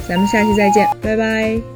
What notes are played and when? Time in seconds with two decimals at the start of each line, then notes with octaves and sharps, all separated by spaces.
0.16 A#5
0.60 G#5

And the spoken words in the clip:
咱们下期再见，拜拜。